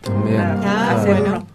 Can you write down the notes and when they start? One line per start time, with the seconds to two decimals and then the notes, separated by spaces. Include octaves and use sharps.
0.06 C3 G3 A#3 C5
0.41 F5
0.76 F5
0.94 E5
1.11 D5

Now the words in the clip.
También, Una- Ah, hacer bueno.